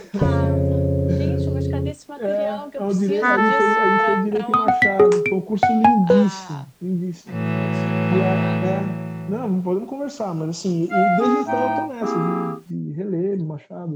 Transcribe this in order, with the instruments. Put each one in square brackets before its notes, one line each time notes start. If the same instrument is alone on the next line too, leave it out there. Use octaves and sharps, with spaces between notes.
[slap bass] F2 C#3
[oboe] B3
A4
[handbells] D#6
F#5
B6
G#4
D7
F#5
G#5
B4
[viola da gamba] A2 E3 F#3
[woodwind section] F5
C4 C#4 G#4
A2 A3 D#4 G5
A#3 C4 E4 G4 G#4